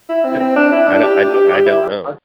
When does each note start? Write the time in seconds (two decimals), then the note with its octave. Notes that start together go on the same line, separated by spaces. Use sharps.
0.09 E4
0.24 C4
0.40 C4
0.56 D4
0.72 E4
0.87 D4
1.03 G4
1.34 G4
1.51 G4
1.66 E4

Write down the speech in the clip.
I, I, I, yeah, I don't know.